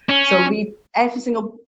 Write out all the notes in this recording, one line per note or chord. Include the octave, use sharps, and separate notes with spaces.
C#4